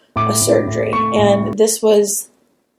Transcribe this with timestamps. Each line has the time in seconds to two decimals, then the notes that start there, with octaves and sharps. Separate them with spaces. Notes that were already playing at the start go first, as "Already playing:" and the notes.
0.16 A2 D6
0.41 A2
0.67 A2
0.92 A3 C#6
1.18 A2